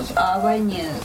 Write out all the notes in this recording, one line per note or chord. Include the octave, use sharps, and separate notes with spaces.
F5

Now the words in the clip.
о войне